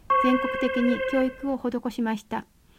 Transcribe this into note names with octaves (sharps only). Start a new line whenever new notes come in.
C5 C#6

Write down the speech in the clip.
全国的に教育を施しました